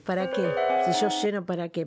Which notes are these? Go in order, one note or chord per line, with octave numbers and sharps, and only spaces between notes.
C4 C5
B4 C#5
G#4 C5 D5
E5 F#5
C4 F#5 G#5
D#4